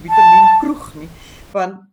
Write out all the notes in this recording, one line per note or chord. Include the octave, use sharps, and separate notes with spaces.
A5